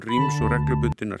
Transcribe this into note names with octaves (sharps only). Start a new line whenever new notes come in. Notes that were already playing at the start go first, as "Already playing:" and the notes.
B5
D3 A5
D2
D2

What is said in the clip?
rýms og reglubundina